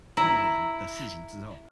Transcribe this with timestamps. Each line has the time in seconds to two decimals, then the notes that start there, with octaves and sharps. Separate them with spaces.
0.17 E4 A#5